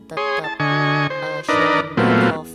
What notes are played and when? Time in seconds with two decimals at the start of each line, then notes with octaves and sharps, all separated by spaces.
0.17 G#4 C#5 C6 D#6
0.44 A5
0.60 D3 D#5 G#5 C#6
1.10 C5
1.49 D4 D#4 A#4 B4 D5 D#5
1.97 A#2 F#3 A3 B3 C4 F4